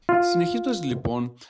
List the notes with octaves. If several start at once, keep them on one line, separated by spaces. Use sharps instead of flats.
F4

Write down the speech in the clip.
Συνεχίζοντας λοιπόν,